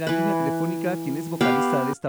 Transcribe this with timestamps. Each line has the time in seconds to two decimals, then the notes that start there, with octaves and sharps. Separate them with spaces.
0.07 E3 B4
1.41 B3 G4 F5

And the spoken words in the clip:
la línea telefónica, quien es vocalista de esta